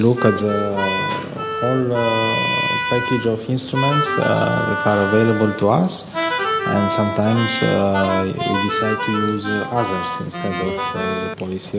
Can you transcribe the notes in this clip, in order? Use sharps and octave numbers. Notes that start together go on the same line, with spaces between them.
G4
A4
B4
A4
B4
B4
A4
G4
D4
D4
E4
B4
G4
A4
G4
E4
B3
C4
D4
F4
E4
F4
B4
A4
G4
B4
A4
C4
B3
F3
F3
G3
B3
A3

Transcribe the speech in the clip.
look at the whole uh, package of instruments uh, that are available to us and sometimes uh, we decide to use others instead of the policy